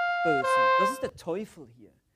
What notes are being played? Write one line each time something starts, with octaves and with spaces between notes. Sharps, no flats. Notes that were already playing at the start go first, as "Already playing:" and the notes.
Already playing: F5
C5